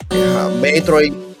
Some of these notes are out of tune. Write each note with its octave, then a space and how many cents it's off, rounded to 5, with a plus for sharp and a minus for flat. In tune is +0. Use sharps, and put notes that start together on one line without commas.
F#3 +0 D4 +0